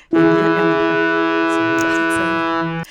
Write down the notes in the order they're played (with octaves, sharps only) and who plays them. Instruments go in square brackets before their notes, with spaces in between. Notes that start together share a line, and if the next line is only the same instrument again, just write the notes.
[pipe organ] E3 [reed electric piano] E4 G#4